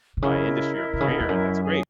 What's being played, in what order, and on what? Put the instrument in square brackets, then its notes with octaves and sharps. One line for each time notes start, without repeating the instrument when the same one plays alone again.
[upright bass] B2
[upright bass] C#3 [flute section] E4 A#4 D#5
[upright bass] B2
C#3
B2
E2
F#2
[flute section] G#4 C#5 G#5